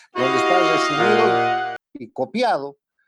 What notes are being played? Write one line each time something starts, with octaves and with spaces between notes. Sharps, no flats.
E4 F#4 G4 D#5 F5
A#2 F#5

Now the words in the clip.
donde está resumido y, copiado